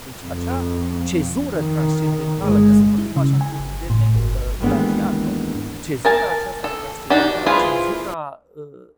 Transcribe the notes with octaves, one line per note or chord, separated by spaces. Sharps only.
F2
D#3
G1 G#3
E4
C#3
G#5
G1
A2
G1
D#2 G#2 E3 A3 B3 D4
A#4 G#5 A5
A4
D4 D#4 F#4 G4
E4 F4 G#4 B4 C5